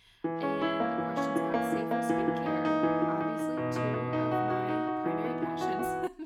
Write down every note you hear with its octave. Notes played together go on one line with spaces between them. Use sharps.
E3
C#4
E4
A#3
E3
C#4
E3
A#3
E3
A#3
E3
E3
D#4
D#4
E3
E3
D#4
D#4
B2
B2
B2
D#4
F#4
F#4
D#4
F#4
E3
B3
E3
F#4
F#4